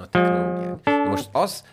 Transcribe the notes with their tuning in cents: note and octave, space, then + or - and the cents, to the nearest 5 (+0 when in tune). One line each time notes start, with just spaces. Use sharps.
F3 +30 G#3 -35
D4 -35 A4 -5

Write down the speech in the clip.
a technológiánk. Na most az,